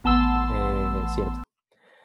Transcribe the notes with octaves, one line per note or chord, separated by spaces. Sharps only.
A1 B3 A5 C6 E6